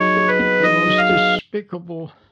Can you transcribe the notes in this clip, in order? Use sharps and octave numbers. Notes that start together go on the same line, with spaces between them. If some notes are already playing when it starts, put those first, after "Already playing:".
Already playing: F#3 D#4 G#4 C#5
G#4
B4
B3
D#4 D#5
F#3
F5
G#4